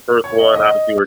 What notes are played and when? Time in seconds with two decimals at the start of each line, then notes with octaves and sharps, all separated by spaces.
0.24 C#5
0.39 D#5
0.54 D#5